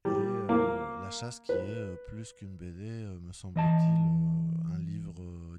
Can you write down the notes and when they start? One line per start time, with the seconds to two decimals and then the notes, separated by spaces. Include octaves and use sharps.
0.05 G3
0.49 A#3
1.49 B4
3.56 E3 D#5 A5